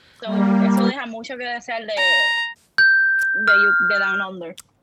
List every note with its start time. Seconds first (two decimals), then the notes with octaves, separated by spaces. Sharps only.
0.25 G3 A#3
1.97 A#5
2.78 G6
3.48 F6